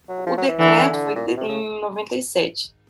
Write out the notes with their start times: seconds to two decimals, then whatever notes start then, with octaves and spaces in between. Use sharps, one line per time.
0.09 F#3
0.26 F3
0.38 F#3
0.48 E3
0.59 D3 E3
0.93 D3
1.16 A#2
1.28 B2
1.37 C3
1.48 C#3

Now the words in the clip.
O decreto foi em 97